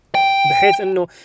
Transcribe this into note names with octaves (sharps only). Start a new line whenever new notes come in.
G5